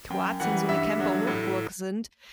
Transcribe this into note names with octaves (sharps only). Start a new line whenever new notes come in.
F#2 G5
E3 G3 F#5
G2 E5
D3 F#3
A2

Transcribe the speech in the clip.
Kroatien so eine Camper-Hochburg sind,